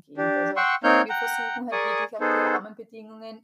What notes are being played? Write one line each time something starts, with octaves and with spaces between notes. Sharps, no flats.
D4 G4
F#5 G5 C6 C#6 E6
A#3 C4 D#4 C#5 F6 G6
F#5 G5 A#5
G#4 A#4 D5 G#5 C#6 D#6
B3 D#4 G#4 A4 C5